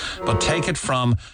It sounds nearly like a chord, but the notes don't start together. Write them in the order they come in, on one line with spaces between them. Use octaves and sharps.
F#3 F3 A#4 A3 F#4